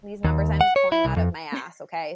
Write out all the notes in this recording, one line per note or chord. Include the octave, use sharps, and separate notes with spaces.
D#2
F#5
C#5
E4
C2
F2